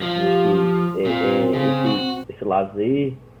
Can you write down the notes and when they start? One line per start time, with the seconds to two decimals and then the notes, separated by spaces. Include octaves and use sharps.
0.02 F3
0.18 G4
1.05 A#2 C4
1.54 C#3
1.86 F#4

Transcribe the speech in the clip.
Assim, acho que é, é, esse, esse lazer